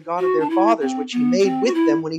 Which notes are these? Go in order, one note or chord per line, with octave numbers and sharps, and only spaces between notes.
F#4
D4
E4
C4
B3
C4
F#4
E4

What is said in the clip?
God of their fathers, which he made with them when he